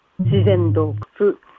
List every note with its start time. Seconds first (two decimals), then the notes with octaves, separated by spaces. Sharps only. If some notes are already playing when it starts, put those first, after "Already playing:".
0.19 F#3
0.25 A#2
0.30 D3
0.35 G#2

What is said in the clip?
自然洞窟